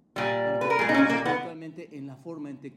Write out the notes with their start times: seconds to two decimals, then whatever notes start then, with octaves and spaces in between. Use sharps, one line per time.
0.16 A#2 G3
0.61 B4
0.70 A#4
0.79 A#2 G3 G#4
0.89 D#4
0.94 C#4
1.10 A#3
1.25 B3